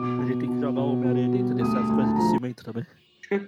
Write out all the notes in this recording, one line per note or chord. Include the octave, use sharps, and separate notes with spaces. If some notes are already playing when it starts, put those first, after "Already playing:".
Already playing: B2 D6
B2
B2
B2
B2
G3
D2 D#6
D2
A5
F3 A#5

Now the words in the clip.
A gente tem que jogar o Homem-Aranha dentro dessas coisas de cimento também.